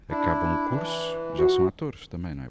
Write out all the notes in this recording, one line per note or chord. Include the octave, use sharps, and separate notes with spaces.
D4 E4
E3
F#4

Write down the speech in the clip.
Acabam o curso, já são atores também, não é?